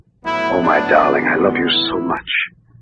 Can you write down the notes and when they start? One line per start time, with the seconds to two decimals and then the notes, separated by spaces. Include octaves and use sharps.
0.24 A2 F#3 B3 E4
0.61 D4
0.98 E2 D3 G#3 B3
1.71 A2 E3 A3 E4